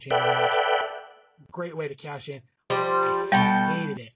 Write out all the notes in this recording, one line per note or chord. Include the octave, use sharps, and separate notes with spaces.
A4 B4 D5 E5 F#5 G5
F3 G3 C5
B2 G3 A4 G5